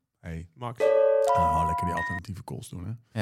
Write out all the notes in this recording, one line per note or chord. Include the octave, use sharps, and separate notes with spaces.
A4 C#5 D5
F5 B5
A#6